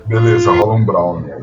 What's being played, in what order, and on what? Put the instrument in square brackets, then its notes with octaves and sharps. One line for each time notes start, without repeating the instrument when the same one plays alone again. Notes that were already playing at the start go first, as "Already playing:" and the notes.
[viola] F4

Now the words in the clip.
Beleza, rola um Brown.